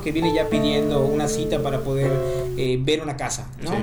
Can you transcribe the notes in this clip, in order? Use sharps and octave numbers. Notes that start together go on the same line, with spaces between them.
A4 A5
A3 D#5
C#3 F#4 C5 E5